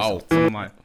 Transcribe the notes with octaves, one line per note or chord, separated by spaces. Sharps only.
E3